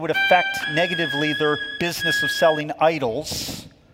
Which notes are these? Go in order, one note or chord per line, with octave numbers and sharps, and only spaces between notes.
G5
G#6
G#6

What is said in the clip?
would affect negatively their business of selling idols.